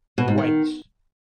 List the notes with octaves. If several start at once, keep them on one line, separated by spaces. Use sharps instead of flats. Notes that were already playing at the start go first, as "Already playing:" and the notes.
B2
G#2
D#3